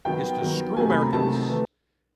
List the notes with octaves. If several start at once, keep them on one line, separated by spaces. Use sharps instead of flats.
D#3 F#3 B3 G5
D#3 F#3 B3
C3 D#3 F#3 A3 G#5
B5
A#5
C3 D#3 F#3 A3 A5
E3 A3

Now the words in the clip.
is to screw Americans,